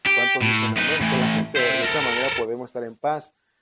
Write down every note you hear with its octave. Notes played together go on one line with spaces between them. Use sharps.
G4
A2
D#4 B4
A2 E3
C5 E5
A4 A#4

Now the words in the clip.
¿Cuántos dicen amén? Solamente de esa manera podemos estar en paz.